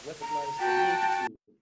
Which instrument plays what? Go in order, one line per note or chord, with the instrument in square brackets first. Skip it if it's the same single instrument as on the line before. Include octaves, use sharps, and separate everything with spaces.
[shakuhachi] A#5
[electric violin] F#4 A5 [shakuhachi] G5